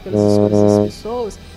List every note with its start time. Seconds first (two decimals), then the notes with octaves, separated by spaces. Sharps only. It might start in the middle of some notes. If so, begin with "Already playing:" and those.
0.12 G#2
0.50 G#2